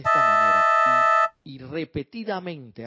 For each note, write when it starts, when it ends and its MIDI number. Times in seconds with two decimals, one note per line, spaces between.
0.05 1.25 75
0.05 1.25 76
0.05 1.25 81